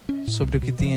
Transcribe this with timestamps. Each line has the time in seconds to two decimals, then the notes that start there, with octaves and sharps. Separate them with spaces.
0.09 C#4
0.27 A2
0.43 C2
0.63 B2
0.79 F3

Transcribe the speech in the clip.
sobre o que tem